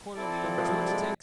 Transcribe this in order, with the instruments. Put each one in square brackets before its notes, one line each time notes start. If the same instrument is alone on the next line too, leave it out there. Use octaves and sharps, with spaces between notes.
[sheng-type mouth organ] C4 E4 A4 D5
[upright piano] F3
F3
F#3
G3
G#3